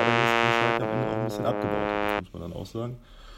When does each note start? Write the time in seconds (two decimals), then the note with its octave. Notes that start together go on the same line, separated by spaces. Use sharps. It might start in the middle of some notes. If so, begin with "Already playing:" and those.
Already playing: A#2
0.80 A2
1.30 G#2